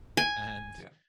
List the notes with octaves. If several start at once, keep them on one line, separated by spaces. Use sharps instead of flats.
G#5